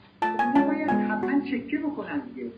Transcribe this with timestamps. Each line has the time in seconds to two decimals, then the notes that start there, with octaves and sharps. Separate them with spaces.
0.22 A3 F4 A5
0.39 G#5
0.55 G#3 C#4 F4 A5
0.88 G#3 B3 F4 G#5
1.21 B3 F#4